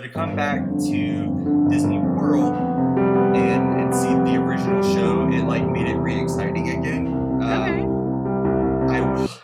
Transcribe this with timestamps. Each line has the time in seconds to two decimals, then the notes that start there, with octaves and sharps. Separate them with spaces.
0.15 G1
0.33 G1
0.52 F2
0.70 D3
0.90 G1
1.09 G1
1.27 F2
1.46 D3
1.66 G1
1.84 G1
2.03 F2
2.21 D3
2.41 B3
2.59 F2
2.78 C3
2.97 G3
3.15 B3
3.35 F2
3.53 C3
3.72 G3
3.92 B3
4.10 F2
4.29 C3
4.48 G3
4.67 G3
4.85 F1
5.04 E2
5.23 C3
5.43 G3
5.62 F1
5.79 E2
5.99 C3
6.17 G3
6.36 F1
6.56 E2
6.74 C3
6.93 C2
7.12 C2
7.30 C3
7.49 G3
7.69 C2
7.87 C2
8.06 C3
8.25 G3
8.45 C2
8.63 C2
8.81 C3
9.01 G3